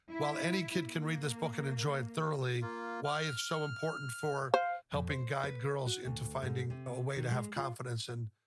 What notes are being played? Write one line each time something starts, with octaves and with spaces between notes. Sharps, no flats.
E4
A#3
A#3 F4
F6
C5 F5
F2
C5
B4
F#4
D2
G#2
C3
D#3
G#3
F4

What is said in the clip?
while any kid can read this book and enjoy it thoroughly, why it's so important for helping guide girls into finding a way to have confidence and